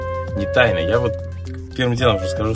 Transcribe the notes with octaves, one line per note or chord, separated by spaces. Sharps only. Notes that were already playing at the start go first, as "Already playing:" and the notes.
Already playing: C5
C#5
E5
C#5